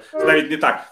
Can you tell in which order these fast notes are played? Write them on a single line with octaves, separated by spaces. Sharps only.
D#4 G4 A#4 F#4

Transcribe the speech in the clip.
навіть не так.